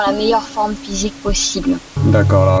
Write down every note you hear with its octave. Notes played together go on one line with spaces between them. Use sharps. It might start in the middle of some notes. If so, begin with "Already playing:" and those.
C#4
G2 C#3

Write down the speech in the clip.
la meilleure forme physique possible. D'accord. Alors